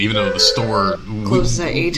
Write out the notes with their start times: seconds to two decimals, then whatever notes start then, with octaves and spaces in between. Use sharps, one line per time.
0.14 C5
0.25 B4
0.36 A4
0.47 B4
0.59 D5
0.75 D5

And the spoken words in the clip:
even though the store Closes we- at 8?